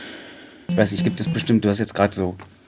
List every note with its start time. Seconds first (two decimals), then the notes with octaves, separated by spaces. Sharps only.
0.69 F3
0.98 F3
1.27 E3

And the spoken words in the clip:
ich weiß nicht, gibt es bestimmt, du hast jetzt gerade so